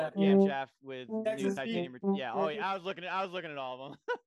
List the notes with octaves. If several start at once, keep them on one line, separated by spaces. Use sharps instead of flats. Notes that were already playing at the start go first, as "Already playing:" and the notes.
G3
A3
G3
F3
G3
G3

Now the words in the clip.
that- yeah. camshaft with Texas new Speed. titanium. Yeah, oh yeah, I was looking at I was looking at all of them.